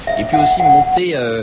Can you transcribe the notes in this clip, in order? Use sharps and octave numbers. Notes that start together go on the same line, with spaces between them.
E5
F#5
F#5